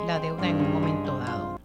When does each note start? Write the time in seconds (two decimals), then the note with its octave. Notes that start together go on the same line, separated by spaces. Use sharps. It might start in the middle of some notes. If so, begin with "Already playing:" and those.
Already playing: G#3
0.16 C4
0.38 G2 F4
0.59 C#3
0.83 G#3
1.04 C4
1.27 F4